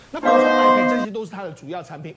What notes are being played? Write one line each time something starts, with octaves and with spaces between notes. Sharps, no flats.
B3 D#4 C5 D#5 F5 D6
C6